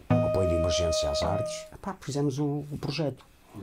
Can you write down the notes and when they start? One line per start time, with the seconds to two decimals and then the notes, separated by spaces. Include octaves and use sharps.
0.10 A2 E3 B3 D#5
1.22 E3 G#3 E5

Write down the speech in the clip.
o apoio de emergência às artes, epá, fizemos o, o projeto.